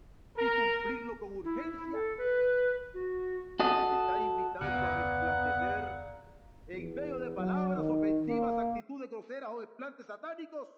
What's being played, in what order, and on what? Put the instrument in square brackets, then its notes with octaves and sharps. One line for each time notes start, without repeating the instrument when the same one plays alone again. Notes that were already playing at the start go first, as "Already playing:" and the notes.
[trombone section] A#4
[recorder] E4
A4
B4
F#4
[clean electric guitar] F#4 A4 D#5
[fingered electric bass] F1 D2 C#3 [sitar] A#2 [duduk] B3 [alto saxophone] F#5
[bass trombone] E2
F#3
D#3
A#3